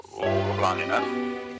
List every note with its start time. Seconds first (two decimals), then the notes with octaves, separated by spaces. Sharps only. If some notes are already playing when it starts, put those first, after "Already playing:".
0.22 G2 F4 G4 B4 C#5 E5
0.67 G4 D#5
0.98 B3 C#4 F#4